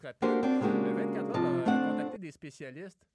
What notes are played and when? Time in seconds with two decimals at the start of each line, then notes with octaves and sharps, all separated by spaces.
0.22 A#3 D4 F#4 G4 A4 C5
0.43 C4 D4 D5
0.61 C#3 G#3 A#3 D4 F#4 G4
1.34 C3 F3 D#4 D#5 A5
1.65 A3 C4 D4 C5 F#5